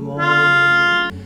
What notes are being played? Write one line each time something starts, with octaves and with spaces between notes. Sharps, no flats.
F4